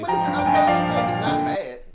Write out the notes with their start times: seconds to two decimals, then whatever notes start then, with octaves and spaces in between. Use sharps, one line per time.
0.08 F3 G5 A#5
0.27 G2
0.39 G5
0.46 G2 G#5
0.54 D#5 G5
0.67 F3 D5 F5
0.87 A#2
0.96 D5 F5
1.07 A#2
1.26 D3 D#5 G5